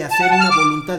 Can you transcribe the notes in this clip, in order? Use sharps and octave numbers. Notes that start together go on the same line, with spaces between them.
A5
F#5
A5
F6
D6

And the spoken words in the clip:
hacer una voluntad